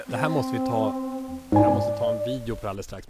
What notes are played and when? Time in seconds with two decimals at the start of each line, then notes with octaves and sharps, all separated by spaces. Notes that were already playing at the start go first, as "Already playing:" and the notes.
0.07 C4
1.52 G#2 D5 G#5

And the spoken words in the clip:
Det här måste vi ta jag måste ta en video på det alldeles strax.